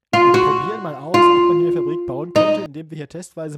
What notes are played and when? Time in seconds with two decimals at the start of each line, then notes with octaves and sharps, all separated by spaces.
0.13 F4
0.34 F#4
1.14 F4
2.36 D#4